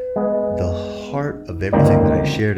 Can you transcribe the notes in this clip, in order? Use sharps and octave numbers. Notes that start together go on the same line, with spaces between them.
G#3 B3
G1 C#2 A#3 C4 D#4 D5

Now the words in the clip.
the heart of everything that I shared